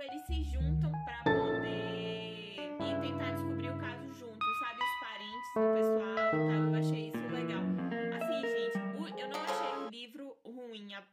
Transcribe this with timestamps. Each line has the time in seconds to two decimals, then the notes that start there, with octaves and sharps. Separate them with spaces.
0.09 F#5
0.29 C#2
0.61 D#3
0.94 G#5
1.26 A#1 F3 C#4 A4 A5 A6
2.58 D4
2.80 G2 C#3 E4
4.41 D#6
4.81 B5
5.56 A3
6.17 E5
6.33 D#3
7.14 A#2
7.29 E3
7.57 F#2
7.78 F2
7.92 A#3
8.21 E5
8.43 A#4
8.75 G3
9.12 G#4 C5 G#5
9.34 D4 D#4
9.47 C#3 F3 C#4 A4 D#6 E6